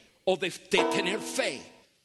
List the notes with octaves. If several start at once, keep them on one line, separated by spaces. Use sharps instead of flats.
B3 E4 A#4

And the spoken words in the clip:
o de, tener fe.